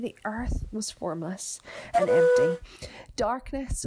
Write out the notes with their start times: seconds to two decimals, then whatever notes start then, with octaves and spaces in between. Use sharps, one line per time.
1.94 F5
2.00 D5
2.07 B4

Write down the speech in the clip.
the earth was formless and empty. Darkness